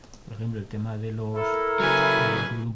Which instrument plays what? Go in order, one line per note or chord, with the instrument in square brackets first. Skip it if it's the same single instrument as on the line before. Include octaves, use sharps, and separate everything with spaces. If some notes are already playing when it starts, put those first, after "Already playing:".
[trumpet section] E4 A#4 [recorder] A4
[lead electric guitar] C#3 F#3 [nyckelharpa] B4 G#5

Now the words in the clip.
por ejemplo el tema de los si le quiero subir un